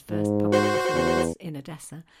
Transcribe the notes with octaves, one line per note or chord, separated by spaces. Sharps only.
G#2
F#4 C5
E2